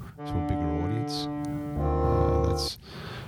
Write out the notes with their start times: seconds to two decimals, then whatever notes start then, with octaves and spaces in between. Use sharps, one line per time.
0.18 D3
1.76 D2 D#3 C4 F4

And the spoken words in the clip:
to a bigger audience. Uh, that's